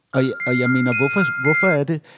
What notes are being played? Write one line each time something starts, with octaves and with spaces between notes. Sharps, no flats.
F6
C7
F6
D#7
F6
C7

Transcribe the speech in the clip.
og jeg, og jeg mener, hvorfor, hvorfor er det,